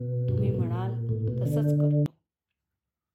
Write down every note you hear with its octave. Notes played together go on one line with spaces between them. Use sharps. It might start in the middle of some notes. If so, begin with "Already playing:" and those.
Already playing: B2
G2
G#2
A2
A#2
A2
B2
D3